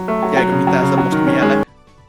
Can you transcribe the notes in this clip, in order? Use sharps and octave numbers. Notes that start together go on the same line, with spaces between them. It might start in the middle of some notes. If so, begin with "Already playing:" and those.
Already playing: F#3
A3
F#3
F#3
C#3
F#3
C#3
F#3
D#3
C#4
G#3